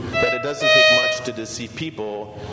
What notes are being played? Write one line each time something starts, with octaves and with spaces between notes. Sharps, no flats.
E5
D#5